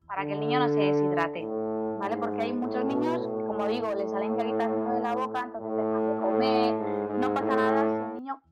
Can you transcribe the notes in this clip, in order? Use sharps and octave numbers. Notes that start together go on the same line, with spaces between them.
D3
A2
G#2
A2
B2
A2
A2
A2
A2
G#2
G#2
A2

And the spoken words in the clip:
para que el niño no se deshidrate, ¿vale? Porque hay muchos niños, como digo, les salen llaguitas dentro de la boca, entonces dejan de comer. No pasa nada si un niño